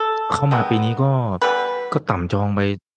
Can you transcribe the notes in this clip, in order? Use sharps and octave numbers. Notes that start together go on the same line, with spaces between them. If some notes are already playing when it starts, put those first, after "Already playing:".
Already playing: A4
C3 D#3 G#3 B3
E3 G3 B3 B4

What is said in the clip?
เข้ามาปีนี้ก็ก็ต่ำจองไป